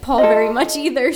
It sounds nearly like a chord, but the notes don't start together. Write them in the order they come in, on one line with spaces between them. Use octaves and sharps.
D#5 F4 A4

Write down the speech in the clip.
Paul very much either.